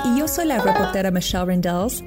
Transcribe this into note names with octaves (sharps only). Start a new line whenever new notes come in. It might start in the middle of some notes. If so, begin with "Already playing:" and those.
Already playing: C#4
B4
A4
G#4
F#4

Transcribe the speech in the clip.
Y yo soy la reportera Michelle Rendells.